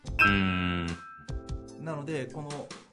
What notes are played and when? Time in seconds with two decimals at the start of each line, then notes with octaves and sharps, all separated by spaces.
0.19 E6 G6 D#7 E7